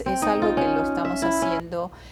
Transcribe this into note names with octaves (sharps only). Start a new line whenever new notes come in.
C4
D#4
F4
C#4
E5
E4
C#4